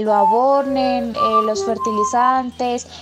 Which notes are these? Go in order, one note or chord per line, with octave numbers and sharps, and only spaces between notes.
A5
C#5
D6
G4
C6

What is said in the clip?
lo abonen, eh, los fertilizantes,